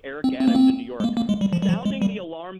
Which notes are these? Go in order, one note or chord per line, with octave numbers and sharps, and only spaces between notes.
C4
C4
A#3
C4
G#3
A#3
A#3
G#3
G3
F3
G3
F3
G#3
G3